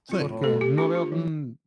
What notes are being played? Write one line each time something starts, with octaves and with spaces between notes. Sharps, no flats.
C4 F4
A3 A4
G4
D4 F4 G4
F4
F3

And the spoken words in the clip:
Sí. Porque Oh. no veo un